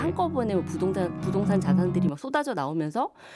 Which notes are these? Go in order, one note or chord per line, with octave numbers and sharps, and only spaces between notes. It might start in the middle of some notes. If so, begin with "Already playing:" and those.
Already playing: F#1 F#2 D#3 C#4 E4
B3 D#4
A#3 C#4
G#3 B3
D#2 C#3 E3 F#3 A#3
F#3 A#3
F#3
G#3